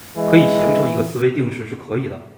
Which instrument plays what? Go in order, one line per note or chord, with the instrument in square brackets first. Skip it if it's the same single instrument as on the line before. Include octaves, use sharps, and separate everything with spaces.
[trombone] E3 [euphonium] G#3